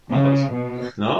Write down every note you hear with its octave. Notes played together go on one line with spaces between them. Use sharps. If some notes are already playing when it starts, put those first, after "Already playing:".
C#3
B2